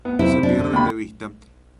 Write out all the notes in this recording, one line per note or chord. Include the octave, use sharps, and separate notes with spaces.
B3
C3 C4 E4
D4
D3
D#2 B5